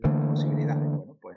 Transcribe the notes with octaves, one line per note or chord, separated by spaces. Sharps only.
D3 E3 A3 A#3